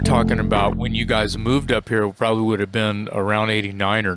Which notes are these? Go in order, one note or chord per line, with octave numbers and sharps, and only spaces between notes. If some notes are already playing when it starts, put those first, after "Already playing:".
F1 A3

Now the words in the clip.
talking about when you guys moved up here, probably would have been around 89 or